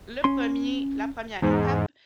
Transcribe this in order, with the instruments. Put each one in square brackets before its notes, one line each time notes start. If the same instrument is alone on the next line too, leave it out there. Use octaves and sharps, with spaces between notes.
[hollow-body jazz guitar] C#4 C6
[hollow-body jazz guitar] E2 [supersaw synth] G#2